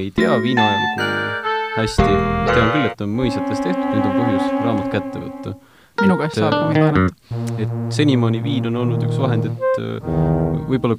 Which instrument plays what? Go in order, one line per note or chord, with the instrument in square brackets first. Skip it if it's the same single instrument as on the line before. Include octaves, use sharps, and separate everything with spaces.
[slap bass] A3 [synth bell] F#4 A#6
[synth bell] F#5 [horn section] A5
[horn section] G#3 A#4 D5 [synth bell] F#6 G6
[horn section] A4
[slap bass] E1 D#2 G#3 [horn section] A#3 [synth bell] G4 A#4 F5
[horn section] A#2 [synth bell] A4 B4 F5
[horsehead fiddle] C4 C#4
[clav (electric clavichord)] A#4
D4
D#3
F#2
[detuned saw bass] A#2
[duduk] D#3
C5
[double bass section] B1 D#3 [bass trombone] E2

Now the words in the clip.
ei tea viina ajalugu hästi, tean küll, et on mõisates tehtud, nüüd on põhjus raamat kätte võtta. minu käest saab, ma võin laenata. et senimaani viin on olnud üks vahend, et võib-olla